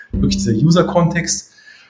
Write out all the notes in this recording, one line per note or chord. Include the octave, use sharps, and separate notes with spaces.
D2 G3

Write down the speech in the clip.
wirklich dieser User-Kontext